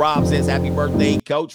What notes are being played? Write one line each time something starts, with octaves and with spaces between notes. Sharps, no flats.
F1 F2 D3 F3 C4
G#1 G#2 G3 D#4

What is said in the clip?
Rob says, Happy birthday, coach.